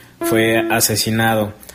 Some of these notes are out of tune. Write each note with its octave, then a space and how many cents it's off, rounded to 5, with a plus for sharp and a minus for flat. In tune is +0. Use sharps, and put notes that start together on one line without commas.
E4 +40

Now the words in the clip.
fue asesinado.